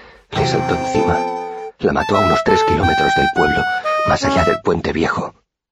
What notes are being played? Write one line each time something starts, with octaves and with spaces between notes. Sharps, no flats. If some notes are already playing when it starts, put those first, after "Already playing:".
E2 C3 F#3 C4 G5
F3 B3 A4
A5
E5
A4
G5
F#5
D#5
C#4
E5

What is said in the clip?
Le saltó encima. La mató a unos tres kilómetros del pueblo, más allá del puente viejo.